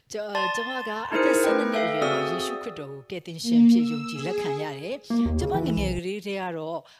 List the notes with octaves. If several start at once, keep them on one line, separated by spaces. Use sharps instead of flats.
D5 A5 C6 A6
D#4 E4 G#4 A#4 C5 C#7
A3 B4 G5
A4 E5 F5
C4 F#4 G#4 D5 D#6 E6
A#3
E6
G#4
A#3
D#2
C#3
E3
C2